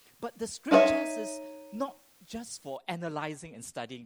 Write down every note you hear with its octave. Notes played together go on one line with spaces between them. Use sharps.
D#4 E4 F#4 C#5 E5